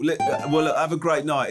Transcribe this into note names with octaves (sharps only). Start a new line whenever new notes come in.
G5
C#5
A5
F5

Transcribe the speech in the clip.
Let- Well, look, have a great night.